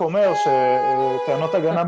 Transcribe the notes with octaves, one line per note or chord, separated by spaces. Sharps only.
G#4
B4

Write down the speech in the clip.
אומר שטענות הגנה